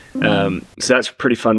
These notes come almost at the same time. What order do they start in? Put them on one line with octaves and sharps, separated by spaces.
C4 D4 E3